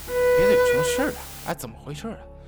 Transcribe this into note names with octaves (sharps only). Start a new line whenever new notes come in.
B4